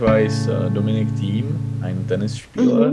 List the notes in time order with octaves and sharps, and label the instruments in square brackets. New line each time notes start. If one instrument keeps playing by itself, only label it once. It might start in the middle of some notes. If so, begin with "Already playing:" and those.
[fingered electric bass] A2 C#3 A3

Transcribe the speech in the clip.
weiß, äh, Dominik Thiem, ein Tennisspieler.